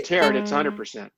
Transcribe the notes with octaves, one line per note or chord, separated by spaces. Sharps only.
G#3 A4